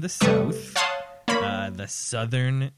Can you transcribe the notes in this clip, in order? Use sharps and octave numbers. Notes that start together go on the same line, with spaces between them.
C3 G3 A3 B4 C#6 D#6
C#5 F5 F#5 A5 C6 D#6
A#3 C#5 B5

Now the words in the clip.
the south, uh, the southern